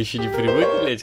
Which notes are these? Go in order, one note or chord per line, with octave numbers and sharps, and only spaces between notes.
G4
A#4
C5
C#5